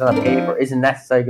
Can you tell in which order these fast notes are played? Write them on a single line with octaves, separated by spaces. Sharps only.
C4 D4 A#4 E4 F3